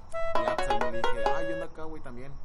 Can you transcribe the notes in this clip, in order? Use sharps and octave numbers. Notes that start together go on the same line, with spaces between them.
E5
E4 D#5
E4
F#4 C#5
G#4
B4 D#5
C#5
A#4 B4
C#5
G#4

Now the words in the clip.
Y ya, pues a él me le dije, ah, yo ando acá, güey, también.